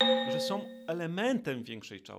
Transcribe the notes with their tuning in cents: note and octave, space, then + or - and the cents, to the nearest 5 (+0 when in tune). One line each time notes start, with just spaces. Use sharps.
A#3 +0 C5 +0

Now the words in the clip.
że są elementem większej